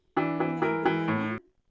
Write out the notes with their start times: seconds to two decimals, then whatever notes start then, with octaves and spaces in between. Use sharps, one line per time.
0.16 E3 D4
0.40 E3
0.62 E3 A#4
0.85 E3
1.08 A2